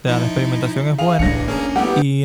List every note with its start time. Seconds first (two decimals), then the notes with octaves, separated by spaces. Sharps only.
0.07 F3 D#4 E4
0.98 G#4 F5 F7
1.19 C2 A2 D3 E3 D4 A#6 C#7
1.48 A#3 C#4 G#4 A#4
1.76 G3 A3 B3 E4 G4 F#5